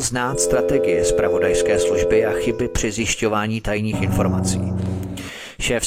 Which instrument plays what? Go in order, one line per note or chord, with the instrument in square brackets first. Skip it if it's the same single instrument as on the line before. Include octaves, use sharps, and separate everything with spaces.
[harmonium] F2 B4
[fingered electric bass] A#1 F#2 F#3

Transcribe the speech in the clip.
znát strategii zpravodajské služby a chyby při zjišťování tajných informací. Šéf